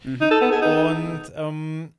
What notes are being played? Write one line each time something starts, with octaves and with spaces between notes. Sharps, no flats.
D#4
A4
B3
G#4
D#4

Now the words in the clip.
Mhm. Und ähm,